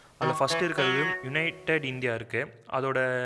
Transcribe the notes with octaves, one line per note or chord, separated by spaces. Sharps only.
D#3
E3
F#3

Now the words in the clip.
அதில் ஃபஸ்ட்டு இருக்கிறது யுனைடெட் இந்தியா இருக்குது அதோட